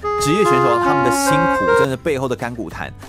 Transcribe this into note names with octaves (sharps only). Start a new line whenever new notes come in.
G#4
F4
C#4
C5
A#4